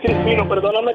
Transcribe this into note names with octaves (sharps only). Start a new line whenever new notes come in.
F2 D3 F3